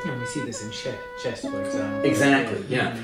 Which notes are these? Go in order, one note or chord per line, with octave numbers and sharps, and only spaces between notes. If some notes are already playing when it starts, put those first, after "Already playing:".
Already playing: B4
C#5
B4
C#4 C#5 E5
C#4
D#4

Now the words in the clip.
Yeah, we see this in chess, for example. Exactly, yeah.